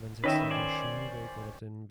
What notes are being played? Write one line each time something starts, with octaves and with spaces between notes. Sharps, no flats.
D#3 C#4 B4 D#5 E5 G5
C5 D5 G#5